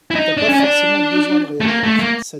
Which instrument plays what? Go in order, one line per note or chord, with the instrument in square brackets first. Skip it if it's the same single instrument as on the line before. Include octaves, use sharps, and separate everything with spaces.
[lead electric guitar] E4
D#4
D4
C#4
D4
A3
A#3
A3
A#3